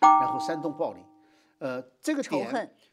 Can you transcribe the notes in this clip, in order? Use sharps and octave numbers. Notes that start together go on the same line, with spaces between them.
D#4 C5 G5 A#5 D6